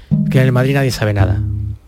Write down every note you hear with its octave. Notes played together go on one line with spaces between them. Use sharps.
D#3 G3 G#3
D2 G#2